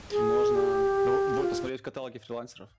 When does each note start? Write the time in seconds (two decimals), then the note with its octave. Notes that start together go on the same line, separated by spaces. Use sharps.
0.11 G#4
0.55 G4
1.41 F4